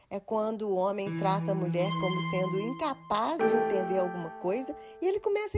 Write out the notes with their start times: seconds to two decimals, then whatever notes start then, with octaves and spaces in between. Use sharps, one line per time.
1.07 E3
1.82 C6
3.39 A3 G4 G5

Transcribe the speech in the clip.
é quando o homem trata a mulher como sendo incapaz de entender alguma coisa e ele começa